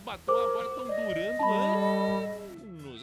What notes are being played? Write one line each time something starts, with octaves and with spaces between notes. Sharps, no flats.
A#4 C5 D6
D5 D#5
G3 A5 B5